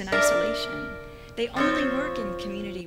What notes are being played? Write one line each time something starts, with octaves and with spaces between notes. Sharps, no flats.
D4 A#4 E5
F3 C4 C#5